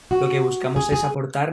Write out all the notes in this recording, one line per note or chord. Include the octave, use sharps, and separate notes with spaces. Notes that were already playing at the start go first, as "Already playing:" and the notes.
F#4
G#4
G#4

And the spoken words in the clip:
lo que buscamos es aportar